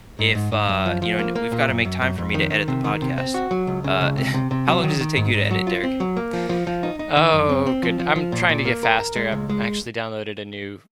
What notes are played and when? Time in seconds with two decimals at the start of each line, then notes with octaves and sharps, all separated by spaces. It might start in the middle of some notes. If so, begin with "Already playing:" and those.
0.19 G#2
0.35 G#2
0.52 G#2
0.69 F#2
0.86 F3
1.02 F3
1.19 A#3
1.35 A#3
1.52 A#2
1.68 F#2
1.85 F#2
2.02 F#2
2.18 F2
2.34 D#3
2.51 D#3
2.68 C3
2.84 D#3
3.02 C3
3.18 C4
3.34 F#4
3.51 F#3
3.67 C#2
3.84 C#3
4.01 C#2
4.18 C3
4.34 C3
4.51 C3
4.68 F#3
4.84 D#3
5.01 D#3
5.17 G#2
5.34 G#2
5.51 F#3
5.67 F4
5.83 C4
6.00 F#3
6.17 A#3
6.33 F3
6.49 F3
6.67 F3
6.83 D#4
6.99 D#4
7.17 D#3
7.33 F#2
7.49 C4
7.67 C4
7.83 F3
7.99 F3
8.16 F3
8.32 A#2
8.49 A#2
8.65 A#3
8.83 A#4
8.99 A#4
9.16 G#3
9.32 C#2
9.49 G#3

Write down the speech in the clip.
If uh, you know, we've got to make time for me to edit the podcast. Uh, how long does it take you to edit, Derek? Oh, good. I'm trying to get faster. I've actually downloaded a new.